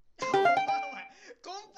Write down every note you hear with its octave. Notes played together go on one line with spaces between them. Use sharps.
C5
G4
F5
G5
G5